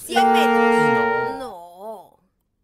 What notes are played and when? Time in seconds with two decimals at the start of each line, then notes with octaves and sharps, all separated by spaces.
0.16 A#3 A4 A#4 G5 F#6